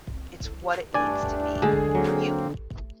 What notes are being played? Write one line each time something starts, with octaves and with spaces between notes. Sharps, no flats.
G2 A3 D4 D5 G#5
D3 G#3 G#4
F#3 A#3 C4